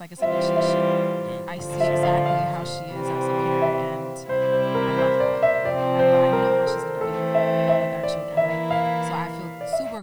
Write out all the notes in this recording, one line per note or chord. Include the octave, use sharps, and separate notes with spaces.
E3 G3 C4 F4 E5
E5
D3 F3 C4 F4
E5
F5
F5
C3 E3 G3 C4
E5
C3 G3 C4 E4 C5
C5
A#4
C5
D5
E5
C3 F3 C4 D5
C5
A#4
A4
E3 A3 C4 A4
E5
E5
D5
E3 A#3 E4 E5
F5
D5
E5